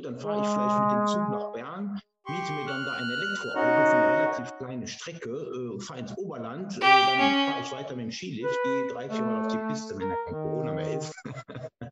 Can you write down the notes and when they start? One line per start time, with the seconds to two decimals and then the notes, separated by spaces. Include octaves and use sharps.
0.24 G#3
2.26 G4 C6 C#6
2.67 F6 F#6
3.55 C#4 D#4 F#4
6.81 G4
7.19 C#4
8.44 B4
9.10 A3
10.00 A#4
10.29 D#3